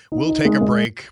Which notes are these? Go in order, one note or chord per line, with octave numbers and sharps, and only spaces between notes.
D#4
D#4
G#3
G#3